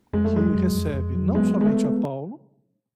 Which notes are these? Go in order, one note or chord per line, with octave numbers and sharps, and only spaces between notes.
F2 G#3
A3
F#3 G#3
F2
F2
F2
F#3
G#3 B3
B3
G#3
A3
G#3